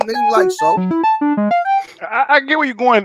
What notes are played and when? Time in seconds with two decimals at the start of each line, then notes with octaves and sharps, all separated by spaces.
0.15 G#5
0.36 F#4
0.59 A5
0.77 F#3
0.91 E4
1.04 A5
1.21 D4
1.37 G#3
1.51 F5
1.65 G5